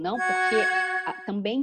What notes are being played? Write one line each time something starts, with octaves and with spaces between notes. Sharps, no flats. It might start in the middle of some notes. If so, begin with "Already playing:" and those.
F#4 G#6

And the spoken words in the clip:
não, porque também